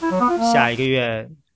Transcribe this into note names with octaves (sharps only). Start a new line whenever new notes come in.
E4
F#3
B3
F4
A#3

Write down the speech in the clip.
下一个月